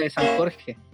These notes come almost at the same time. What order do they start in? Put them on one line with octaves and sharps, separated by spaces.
C#4 A#3 F#4 E4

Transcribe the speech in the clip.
de San Jorge.